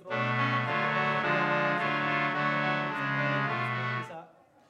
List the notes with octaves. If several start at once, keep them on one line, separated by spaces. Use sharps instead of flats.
B2 A3 D4
C#4
D3 F#3 A3 F4
F#4
D3 F3 G#3 D4
D4
D3 F#3 A3 F4
F4
D3 F#3 A3 F#4
F#4
C#3 G#3 D4
D4
B2 A3 F4
F#4